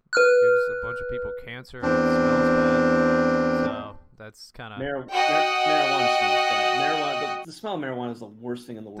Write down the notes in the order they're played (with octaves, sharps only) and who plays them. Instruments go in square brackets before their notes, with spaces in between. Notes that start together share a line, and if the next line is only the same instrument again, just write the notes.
[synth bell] B4 F6 F#6
[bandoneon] E2 C4 D4
[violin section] F#4 D#5 F#5 G5